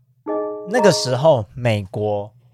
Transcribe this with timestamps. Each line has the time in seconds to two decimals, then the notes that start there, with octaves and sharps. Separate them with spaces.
0.26 D#4 G#4 D#5 G#5
0.75 G#4 D#5 A#5 C#6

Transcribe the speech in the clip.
那个时候美国